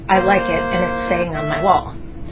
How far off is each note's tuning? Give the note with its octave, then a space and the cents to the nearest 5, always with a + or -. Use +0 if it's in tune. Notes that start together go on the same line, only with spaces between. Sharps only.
A#3 +0 C5 +0
A3 +0 E5 +0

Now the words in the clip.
I like it, and it's staying on my wall.